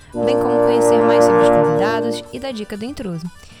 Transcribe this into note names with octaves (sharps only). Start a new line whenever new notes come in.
A#2 D4